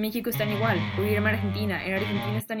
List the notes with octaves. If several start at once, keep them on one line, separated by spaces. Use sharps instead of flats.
C#3
A#2
G#2
G#2
G2
G#2
A#2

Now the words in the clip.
México están igual, o irme a Argentina, en Argentina están